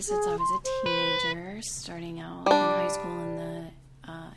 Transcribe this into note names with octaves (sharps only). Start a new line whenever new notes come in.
G#4
C6
C5
B4
G3 D4